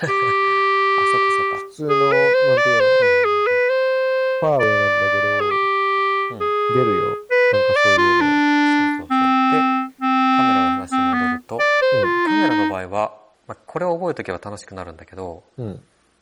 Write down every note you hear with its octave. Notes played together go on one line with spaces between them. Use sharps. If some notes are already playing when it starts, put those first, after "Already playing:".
G4
G#4
B4
C5
D5
C5
B4
G#4
B4
C5
D5
G#4
G4
G#4
B4
C5
D5
F4
D4
C4
C4
C4
B3
D5
C5
F4
D#4
D#4